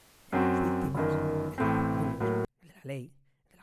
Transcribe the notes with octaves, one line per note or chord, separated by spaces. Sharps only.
F#2 F#3 C4 F#4
G1 F#2 D#3
A1 A2 A3 C4
A2 F#3 A#3